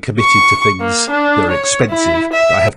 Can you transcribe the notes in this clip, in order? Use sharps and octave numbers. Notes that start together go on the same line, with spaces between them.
C#6
A#3
D4
C#5
E4
E5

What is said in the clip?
committed to things that are expensive that I have